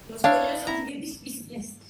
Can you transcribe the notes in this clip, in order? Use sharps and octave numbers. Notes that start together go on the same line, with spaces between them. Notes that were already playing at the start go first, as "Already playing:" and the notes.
D4 E4 C#5 F5
E4 A#5